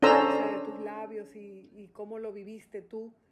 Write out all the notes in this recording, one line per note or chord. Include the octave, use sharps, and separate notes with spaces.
C#4 D4 A4 C5 A#5 E6